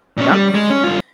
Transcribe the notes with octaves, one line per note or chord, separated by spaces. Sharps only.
A#2 C#4
G3
G#3
C#4
G2 F4